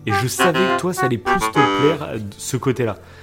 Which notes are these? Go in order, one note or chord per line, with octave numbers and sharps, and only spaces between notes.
G4
C3 F#4
C3
F4
F#4
B2 G4
A2
G2 G#4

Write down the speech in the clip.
Et je savais que toi, ça allait plus te plaire euh, ce côté-là.